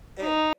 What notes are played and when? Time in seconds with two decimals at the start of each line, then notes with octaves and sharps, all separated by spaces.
0.21 D#4